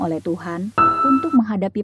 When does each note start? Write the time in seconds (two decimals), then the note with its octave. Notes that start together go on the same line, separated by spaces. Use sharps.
0.78 E6